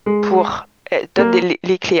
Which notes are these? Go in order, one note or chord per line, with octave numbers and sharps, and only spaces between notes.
G#3
A#3